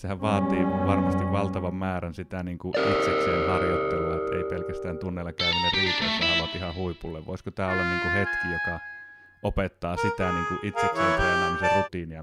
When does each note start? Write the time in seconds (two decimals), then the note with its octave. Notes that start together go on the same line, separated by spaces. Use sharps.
0.22 F#2 G3 B3 C#4
2.74 G4 A#4 D5
5.40 A4
5.53 A#5
5.74 G4
5.87 D4
6.02 A3
6.23 E4
7.68 F4
8.25 G#5
9.97 A#4
10.19 G#4
10.76 G#4 A#4 F5
10.94 E3 E4 C#5
11.17 G4
11.63 D5 A5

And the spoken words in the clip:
sehän vaatii varmasti valtavan määrän sitä niin kuin itsekseen harjoittelua, että ei pelkästään tunneilla käyminen riitä, jos sä haluat ihan huipulle. Voisiko tämä olla niin kuin hetki, joka opettaa sitä niin kuin itsekseen treenaamisen rutiinia